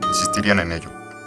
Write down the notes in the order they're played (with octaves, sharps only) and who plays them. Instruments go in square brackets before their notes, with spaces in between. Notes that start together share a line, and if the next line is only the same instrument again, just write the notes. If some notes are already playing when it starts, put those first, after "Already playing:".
[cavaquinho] D#5